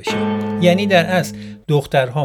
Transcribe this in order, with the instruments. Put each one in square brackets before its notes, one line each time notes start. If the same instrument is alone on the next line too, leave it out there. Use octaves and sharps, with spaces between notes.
[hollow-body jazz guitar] G#2 A4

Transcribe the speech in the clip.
بشه. یعنی در اصل دخترها